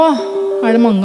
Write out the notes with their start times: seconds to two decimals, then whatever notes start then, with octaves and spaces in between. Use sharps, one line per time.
0.18 G4
0.35 G4
0.51 D5
0.68 A#4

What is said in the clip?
er det mange